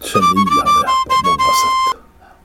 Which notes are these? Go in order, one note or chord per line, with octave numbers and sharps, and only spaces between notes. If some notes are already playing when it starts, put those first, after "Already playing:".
D#6
D6
C#6
C#6
D6
D6
C6
C6
C#6
C6